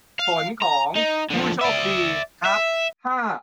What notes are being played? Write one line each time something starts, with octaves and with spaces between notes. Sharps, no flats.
F5
A#5
D#4
D3 F3
D5 E5
E5